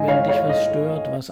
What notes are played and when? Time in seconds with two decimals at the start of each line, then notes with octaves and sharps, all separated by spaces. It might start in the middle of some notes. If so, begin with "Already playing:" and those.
Already playing: G#2 D#3 D#5 G#5
0.08 C#5 F5
0.28 C#5 F5
0.49 D#5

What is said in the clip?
wenn dich was stört, was